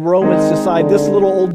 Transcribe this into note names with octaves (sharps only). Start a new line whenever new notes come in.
D#3 G#3 C4 D#4
D3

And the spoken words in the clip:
Romans decide this little old